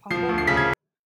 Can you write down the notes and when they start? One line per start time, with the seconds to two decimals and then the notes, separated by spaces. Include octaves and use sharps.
0.11 F3 C7
0.29 D2
0.38 C7
0.47 C#3 B6
0.57 G#6